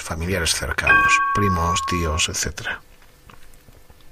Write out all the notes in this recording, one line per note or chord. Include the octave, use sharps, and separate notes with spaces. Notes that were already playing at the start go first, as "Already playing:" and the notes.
C#6 G6 D#7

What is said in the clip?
familiares cercanos, primos, tíos, etc.